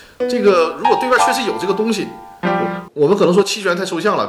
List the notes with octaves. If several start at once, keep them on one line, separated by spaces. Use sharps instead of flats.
B3
G5 G#5 A#5
F5 G5 A5 B5 D6
F3 G3 G4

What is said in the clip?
这个如果对外确实有这个东西，我我们可能说期权太抽象了。